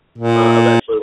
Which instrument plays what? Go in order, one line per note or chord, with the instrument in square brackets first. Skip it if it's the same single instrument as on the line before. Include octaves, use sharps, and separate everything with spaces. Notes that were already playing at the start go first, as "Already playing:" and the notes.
[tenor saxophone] A#2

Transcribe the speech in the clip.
Uh, eventually,